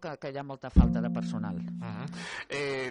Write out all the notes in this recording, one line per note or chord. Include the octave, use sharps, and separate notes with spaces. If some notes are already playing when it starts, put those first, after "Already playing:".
F3 A#3